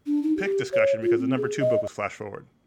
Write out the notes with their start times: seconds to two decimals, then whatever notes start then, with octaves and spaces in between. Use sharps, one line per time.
0.06 D4
0.23 D#4
0.37 G4
0.73 C#5
1.02 F4
1.18 C4
1.37 G#4
1.60 D#5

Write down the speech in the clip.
pick discussion because the number two book was Flash Forward.